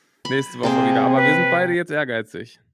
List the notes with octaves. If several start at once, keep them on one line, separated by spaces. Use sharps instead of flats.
B5
C3 A#3 C4 G#4 C5
B4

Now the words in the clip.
nächste Woche wieder. Aber wir sind beide jetzt ehrgeizig.